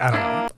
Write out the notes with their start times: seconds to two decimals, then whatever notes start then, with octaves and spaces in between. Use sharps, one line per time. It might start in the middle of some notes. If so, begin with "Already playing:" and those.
0.14 A#3 D4 E4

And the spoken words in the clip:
I don't know.